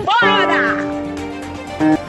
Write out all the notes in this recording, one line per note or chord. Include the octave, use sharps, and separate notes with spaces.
G3 D4 A4
D#3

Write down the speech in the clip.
Bora!